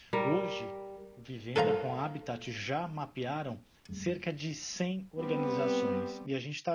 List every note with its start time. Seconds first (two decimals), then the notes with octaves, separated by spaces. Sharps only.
0.13 G3 A#4
1.56 A4 A#4 C5 F5 A#5
5.19 G3 B3 C4 G4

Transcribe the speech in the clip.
Hoje, o Vivenda com a Habitat já mapearam cerca de 100 organizações e a gente está